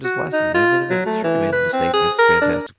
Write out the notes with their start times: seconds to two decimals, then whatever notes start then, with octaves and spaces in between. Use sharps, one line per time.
0.04 F#4
0.33 D#4
0.54 F4
0.90 F#3
1.06 A3
1.24 E3
1.52 B4
1.73 C4
1.94 G#4
2.18 A#4
2.42 D4